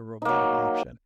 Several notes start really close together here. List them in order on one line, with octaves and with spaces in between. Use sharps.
D#4 A#3 F#3